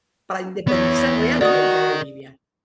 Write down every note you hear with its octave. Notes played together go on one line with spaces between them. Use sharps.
B3 E4 C#5
F#4 A#4 D5 D#5 D#6